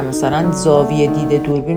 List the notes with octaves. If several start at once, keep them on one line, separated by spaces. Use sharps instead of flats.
D#4
F#3
A3
D#3